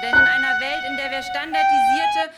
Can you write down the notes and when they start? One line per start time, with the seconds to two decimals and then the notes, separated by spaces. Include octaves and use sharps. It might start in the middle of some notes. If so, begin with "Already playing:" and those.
Already playing: F#5
0.13 F#6
1.52 G5
1.98 G#5